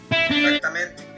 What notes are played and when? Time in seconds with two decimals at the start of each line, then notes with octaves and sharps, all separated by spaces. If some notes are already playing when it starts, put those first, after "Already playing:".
0.12 E4
0.31 D4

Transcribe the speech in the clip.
Exactamente.